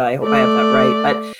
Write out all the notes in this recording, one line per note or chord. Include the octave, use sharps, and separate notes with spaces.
A3 D5